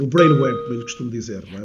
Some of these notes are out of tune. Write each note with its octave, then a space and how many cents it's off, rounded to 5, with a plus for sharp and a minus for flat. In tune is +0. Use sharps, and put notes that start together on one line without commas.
A#4 +15 D#6 +0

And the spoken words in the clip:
O brainware, como ele costuma dizer, não é?